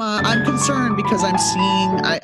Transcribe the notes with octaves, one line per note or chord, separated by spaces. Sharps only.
F#1 F#2 D3 G#3 A6
G#6
D6
C#6
D6
D6
A1 A2 F#3 B5
A5
G#5
A5
B5
A5
D3 F#3 A3